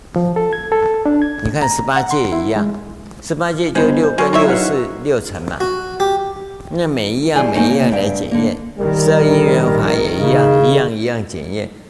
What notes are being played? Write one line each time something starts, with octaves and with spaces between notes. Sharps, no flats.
F3
A4
G#6
A4
D4
G#6
A#5
F#5
C6
E4
G#3
G1 G#3 C5 D#5 B5
C5
F#3 G#3 C#4
C4 D#4 E4 C#5 D5 E5
E4 B4 F5 F#5
F#4
G4
E3 G3 G#4 G#5
A3 A#3 D#4 C5 G#5
C#3 A#3
G2 E5 F5 G5
D3 A#3
A#1 D#3 G3 A#4
C#3 D#4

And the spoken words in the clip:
你看十八界也一样，十八界就六根六识六尘嘛。那每一样每一样来检验，十二因缘法也一样，一样一样检验，